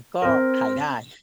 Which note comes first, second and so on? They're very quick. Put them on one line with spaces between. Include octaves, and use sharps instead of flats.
A#4 C4 C5